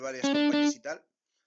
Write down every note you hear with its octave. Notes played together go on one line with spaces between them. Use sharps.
C#4
D4
D4